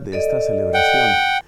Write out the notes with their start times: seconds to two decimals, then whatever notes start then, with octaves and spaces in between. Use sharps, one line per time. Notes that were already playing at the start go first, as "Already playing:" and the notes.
0.12 A4 D5 D#5
0.74 F#5 G5